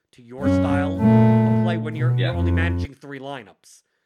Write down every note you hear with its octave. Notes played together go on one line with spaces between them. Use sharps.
F#2 C#4
A#2 A3
B2
F2